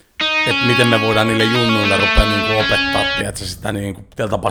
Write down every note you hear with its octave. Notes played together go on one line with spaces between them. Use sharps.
D#4
C#4
C#4
D#4
C#4
A3
A3
C#4